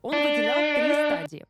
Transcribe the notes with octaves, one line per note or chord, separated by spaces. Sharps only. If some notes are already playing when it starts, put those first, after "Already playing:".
D4